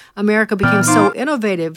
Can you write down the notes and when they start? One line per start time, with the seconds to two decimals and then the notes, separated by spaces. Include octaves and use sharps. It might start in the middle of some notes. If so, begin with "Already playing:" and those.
0.63 A#2 E3 B3 D5 G5 F6
0.87 D#4 F4 C5 D6